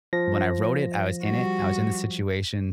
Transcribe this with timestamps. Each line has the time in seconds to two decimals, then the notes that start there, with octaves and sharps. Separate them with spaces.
0.13 F3 A#6
1.23 G3 F#4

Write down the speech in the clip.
when I wrote it, I was in it. I was in the situation.